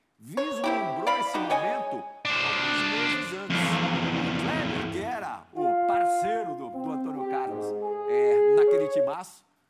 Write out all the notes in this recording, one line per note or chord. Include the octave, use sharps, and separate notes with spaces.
C#5
C4 E4 G4
D5 F5 B5
D3 D#4 F#4 G4
G#3 C#5 D#5 G#5
D4 C5
F2 E3
F4
C4
G4
G#2
G#4
C#5